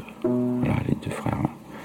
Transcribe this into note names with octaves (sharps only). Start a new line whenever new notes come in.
B2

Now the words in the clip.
voilà, les deux frères, là,